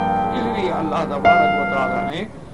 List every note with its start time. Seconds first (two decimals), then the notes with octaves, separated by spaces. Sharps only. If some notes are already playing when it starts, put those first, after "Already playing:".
Already playing: G2 F3 A#3 G5
1.25 F5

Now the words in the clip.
تو اس لیے اللہ تبارک و تعالیٰ نے